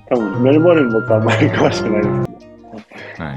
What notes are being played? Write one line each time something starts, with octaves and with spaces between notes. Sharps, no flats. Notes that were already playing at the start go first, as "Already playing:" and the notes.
A#4
B2
F6
F6
A2
C#5
A#1
G2
F4
C3